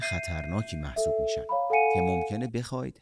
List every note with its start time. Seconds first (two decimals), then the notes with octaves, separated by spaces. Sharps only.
0.02 E5 G6 C7 D#7
0.96 A4 E5
1.49 C#5 F5 A#5 B5
1.70 A4 F5 F#5 G#5 C#7 D#7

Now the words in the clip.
خطرناکی محسوب میشن که ممکنه بخواید